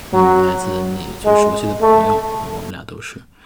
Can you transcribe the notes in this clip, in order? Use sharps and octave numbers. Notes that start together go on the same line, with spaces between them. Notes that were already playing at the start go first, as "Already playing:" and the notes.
F#3
G#3
A3